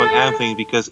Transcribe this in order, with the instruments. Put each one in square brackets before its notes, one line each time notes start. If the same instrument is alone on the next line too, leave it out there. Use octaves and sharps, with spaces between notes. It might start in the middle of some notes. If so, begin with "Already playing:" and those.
Already playing: [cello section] A4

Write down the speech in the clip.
on Anthony because